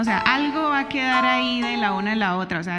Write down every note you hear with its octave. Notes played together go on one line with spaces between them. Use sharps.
F4 A4 E5
E5 C6 D6 F6
G4 G#4 G#5 C#6